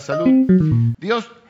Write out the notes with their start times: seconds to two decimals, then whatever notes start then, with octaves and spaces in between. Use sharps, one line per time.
0.12 D#5
0.26 C4
0.49 F#3
0.60 D#3
0.71 A#2